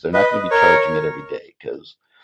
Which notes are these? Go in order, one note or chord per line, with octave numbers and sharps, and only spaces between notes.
B4 D#5
A#4 C#5